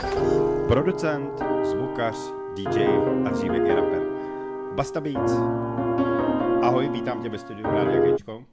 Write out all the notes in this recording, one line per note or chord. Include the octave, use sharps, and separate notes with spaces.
G4
C2 C3 D#3 F4 G#4
D#4 G4
C#2 C3 D#3 F4 G#4
D#4 G4
C4
A#3
F4 G#4
D#4 G4
C2 A#2 C#4 F4
C#4 F4
C#4 F4
C4 D#4
C#4 F4
C#2 C3 D#3 D#4 G4
F4 G#4